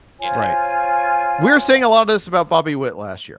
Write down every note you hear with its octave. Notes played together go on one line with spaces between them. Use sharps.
F4 C5 C#5 G#5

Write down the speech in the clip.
right. Him. We were saying a lot of this about Bobby Witt last year.